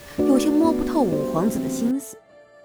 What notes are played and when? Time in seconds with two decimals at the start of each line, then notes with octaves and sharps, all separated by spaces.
0.18 A3 D4 F#4 B4 D5
0.64 B3 F#4 B4
1.09 G3 D4 G4 C5
1.55 E3 A3 C4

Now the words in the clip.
有些摸不透五皇子的心思。